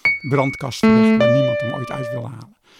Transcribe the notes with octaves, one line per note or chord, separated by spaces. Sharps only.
C#7
A3
D5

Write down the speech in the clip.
brandkast terecht waar niemand hem ooit uit wilde halen.